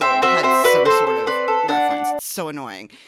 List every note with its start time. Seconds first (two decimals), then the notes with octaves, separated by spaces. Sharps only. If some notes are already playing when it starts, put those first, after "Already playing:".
0.01 C4 E5 G5
0.22 F#4 C5 E5
0.43 C4 C5 E5
0.64 F#4 B4 D5
0.85 C4 A4 C5
1.07 A4
1.26 C4 B4 D5
1.48 A4
1.68 D4 D5 F#5
1.90 D4